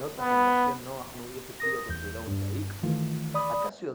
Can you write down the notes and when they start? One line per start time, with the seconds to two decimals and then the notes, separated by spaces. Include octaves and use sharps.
0.20 B3
1.60 A#4 D#6 A#6
1.89 E2 G6
2.27 G2
2.83 D#3 E3 A3 F4
3.34 D5 B5 D#6